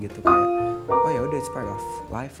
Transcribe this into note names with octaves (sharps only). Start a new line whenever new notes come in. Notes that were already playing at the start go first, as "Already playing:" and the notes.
F4 F5 D#6
A#4 B4 A#5 D6